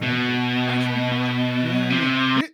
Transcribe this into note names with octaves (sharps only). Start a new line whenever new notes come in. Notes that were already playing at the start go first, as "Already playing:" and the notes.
B2
C3